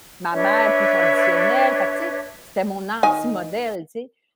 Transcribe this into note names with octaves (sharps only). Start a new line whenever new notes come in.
D4 B4 C#5 E5
D#3 G#5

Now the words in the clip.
ma mère plus traditionnelle. Fait que, tu sais, c'était mon anti-modèle, tu sais.